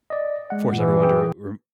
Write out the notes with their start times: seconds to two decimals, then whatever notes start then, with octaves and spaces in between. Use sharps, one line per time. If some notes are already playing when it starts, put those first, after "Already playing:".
0.10 D5 D#5
0.50 G#3 F#5
0.73 A#2 E3
1.02 G#4 G5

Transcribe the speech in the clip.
force everyone to re-